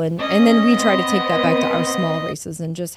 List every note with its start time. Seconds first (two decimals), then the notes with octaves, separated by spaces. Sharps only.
0.19 C#4 D#5
0.69 B3 C4